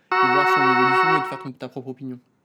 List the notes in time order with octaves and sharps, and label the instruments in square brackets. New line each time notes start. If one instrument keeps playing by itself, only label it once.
[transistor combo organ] F#4 A#5 C#6 E6